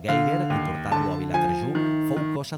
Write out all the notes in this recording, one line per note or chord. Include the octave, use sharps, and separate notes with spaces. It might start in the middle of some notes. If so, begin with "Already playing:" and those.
D3 F5
D#2
D3 A5
F3 G#5
D#3
D#3